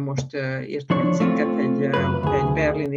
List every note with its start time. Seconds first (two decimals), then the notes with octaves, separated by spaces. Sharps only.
0.90 F3 D4 C#5
1.20 A3 C4 F4
1.94 F#2 B4
2.23 D2 G#4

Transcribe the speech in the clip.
most írtam egy cikket egy, egy berlini